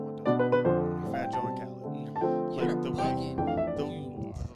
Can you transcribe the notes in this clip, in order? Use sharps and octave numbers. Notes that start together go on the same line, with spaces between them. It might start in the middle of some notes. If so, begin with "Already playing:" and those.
Already playing: D3 A3 C4
B2 B3 D4 D5
B4
B4
F2 D3 F3 C5
A2 G3 C4
F5
G5
A5
B2 G3 C4
D3 A3 C4
A5
D3 F3 A3 C4 G5
D3 F3 B3
E2 C3 G3 C4 G5
F2 E3 A3 D4 G5
F5
E5
D5
G2 D3 G3 B3
A2 G3